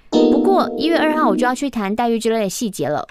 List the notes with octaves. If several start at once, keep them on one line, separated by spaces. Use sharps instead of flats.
G3 A#3 B3 D#4 F4 A4